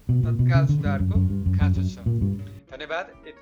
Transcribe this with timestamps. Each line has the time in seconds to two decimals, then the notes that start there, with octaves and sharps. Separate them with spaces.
0.09 B2
0.24 A#2
0.39 B2
0.55 C#3
0.69 D3
0.85 G2
1.00 F#2
1.15 F#2
1.30 G2
1.46 F#2
1.61 F#2
1.76 F#2
2.06 A#2
2.21 G2